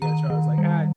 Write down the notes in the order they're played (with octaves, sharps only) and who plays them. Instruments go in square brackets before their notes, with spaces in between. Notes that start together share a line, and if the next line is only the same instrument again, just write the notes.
[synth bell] D#3 A#5
D#3
G3